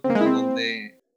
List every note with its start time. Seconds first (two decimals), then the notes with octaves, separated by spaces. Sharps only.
0.04 C4
0.10 A#3
0.15 G#3
0.21 E4
0.26 C4